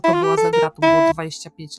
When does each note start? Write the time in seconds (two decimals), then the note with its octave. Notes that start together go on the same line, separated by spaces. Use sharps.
0.04 E4
0.14 F4
0.23 G4
0.37 A4
0.53 A#4
0.83 E4